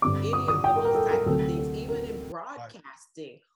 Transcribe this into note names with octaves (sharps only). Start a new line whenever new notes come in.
G2 D3 G3 C4 D6
D#6
D#6
G5
A#4
A#4
A4
A#4
D2 C3 F#3 A3 A4
A4
A#4